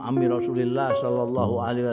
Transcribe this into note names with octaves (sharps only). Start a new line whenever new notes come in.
F4
C#5
G2